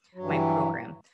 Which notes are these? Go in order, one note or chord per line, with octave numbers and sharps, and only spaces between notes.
G2 E3 F#3